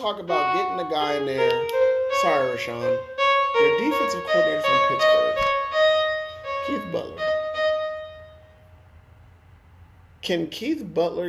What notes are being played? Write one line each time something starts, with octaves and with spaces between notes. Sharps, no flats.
F#4
G#4
A#4
C5
C#5
C5
C#5
A#4
C#5
D#5
C#5
D#5
C#5
D#5
C#5
D#5
D#5